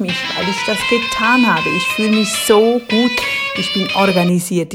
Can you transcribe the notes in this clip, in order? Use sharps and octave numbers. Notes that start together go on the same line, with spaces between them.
C4
E4
A#4
B4
C5
C5
B4
C5
D#5
E5
D5
B4
C#5
D5
D#5
D5
D#5